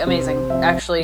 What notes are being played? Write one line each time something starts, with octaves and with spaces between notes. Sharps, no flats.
C3 C5
C5
F3 C4 E5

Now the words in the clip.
amazing. Actually,